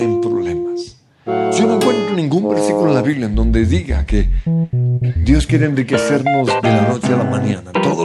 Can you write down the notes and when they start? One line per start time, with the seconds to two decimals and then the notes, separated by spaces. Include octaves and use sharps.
0.01 F4
1.28 A2 F#3 F5 F#5
1.81 D4 G#4
2.43 G#2
3.34 A1
3.62 F2
3.90 C#2
4.09 F1
4.46 E3
4.73 B2
5.01 B2
5.15 E2
5.28 B1
5.49 B2
5.93 A2 A#4 D5
6.26 F5
6.47 G4 B4 C5 D#5 G#5 A5
6.63 A3 G4 D#5 F5 G5
7.03 G#2 C3 B3
7.75 F3 G3 G4 A#4 B4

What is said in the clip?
en problemas. Yo no encuentro ningún versículo en la Biblia en donde diga que Dios quiere enriquecernos de la noche a la mañana. Todo